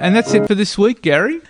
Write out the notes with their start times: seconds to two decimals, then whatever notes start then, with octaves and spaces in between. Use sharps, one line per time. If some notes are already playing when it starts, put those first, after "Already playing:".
Already playing: D#5 F5
0.26 C#3 G#3 D#4